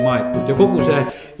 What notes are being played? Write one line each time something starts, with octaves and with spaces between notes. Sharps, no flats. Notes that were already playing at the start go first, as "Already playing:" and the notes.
Already playing: D#5
B2
F#3
B2
F#3 C#5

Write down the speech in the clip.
maetud ja kogu see